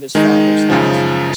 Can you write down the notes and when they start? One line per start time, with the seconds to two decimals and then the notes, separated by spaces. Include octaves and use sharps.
0.15 D#3 G#3 D#4
0.70 F#2 C#3 F3